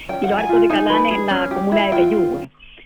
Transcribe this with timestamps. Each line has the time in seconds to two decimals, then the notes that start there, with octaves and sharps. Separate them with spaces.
0.09 C#4 G5
0.24 G#4 F#5
0.39 G#5
0.49 F4
0.70 D#4 G#5
0.90 B4
1.11 G#4
1.31 C#4
1.51 G4
1.72 E4
1.92 F4 G5
2.12 F4